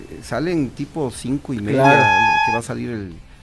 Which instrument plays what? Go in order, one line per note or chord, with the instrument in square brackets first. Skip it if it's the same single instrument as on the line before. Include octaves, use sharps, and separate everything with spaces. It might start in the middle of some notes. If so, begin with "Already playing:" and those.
[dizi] G#5 [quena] A5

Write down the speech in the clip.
salen tipo cinco y media Claro. que va a salir el,